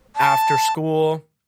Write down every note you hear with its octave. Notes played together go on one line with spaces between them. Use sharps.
A5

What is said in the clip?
After school,